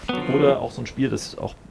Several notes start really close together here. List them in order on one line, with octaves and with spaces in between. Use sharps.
B3 F#3 D3 F3